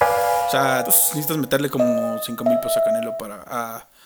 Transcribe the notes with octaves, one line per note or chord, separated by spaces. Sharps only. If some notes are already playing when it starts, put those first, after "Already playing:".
B4 D5 F5 G#5 B5
D#5
E5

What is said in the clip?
O sea, necesitas meterle como 5 mil pesos a Canelo para a